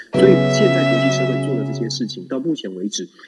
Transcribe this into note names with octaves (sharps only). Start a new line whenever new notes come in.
C#3 F#3 B3 G#4 B4 E5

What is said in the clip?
所以现在国际社会做的这些事情，到目前为止，